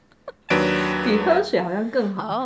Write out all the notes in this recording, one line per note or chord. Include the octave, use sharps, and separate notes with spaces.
D#2 F#3 D4 B4 D7